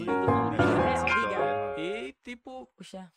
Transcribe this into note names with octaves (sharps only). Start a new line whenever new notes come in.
C#4 F#4 A#4
A1 A#3 G#5 C6
A1 F#3 D4 F4 B4 F6
E2 C5 G#5
C6 F6 G6 C7 D7 D#7
G#4 C#5 F5